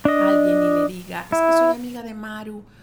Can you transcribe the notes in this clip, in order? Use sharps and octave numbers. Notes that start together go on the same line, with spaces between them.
D4 D#5
E4